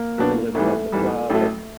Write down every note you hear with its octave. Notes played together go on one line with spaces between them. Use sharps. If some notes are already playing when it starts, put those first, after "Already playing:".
Already playing: A#3
B2 F#3 B3 D4
G#1 G#2 E3 G3 A3
G#1 G#2 E3 G3
A1 A2 F#3 A3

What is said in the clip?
I could live above the club and.